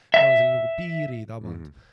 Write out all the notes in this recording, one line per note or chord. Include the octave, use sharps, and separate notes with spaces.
E5